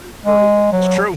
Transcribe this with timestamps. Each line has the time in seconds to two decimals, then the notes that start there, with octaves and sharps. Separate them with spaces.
0.26 G#3
0.72 F#3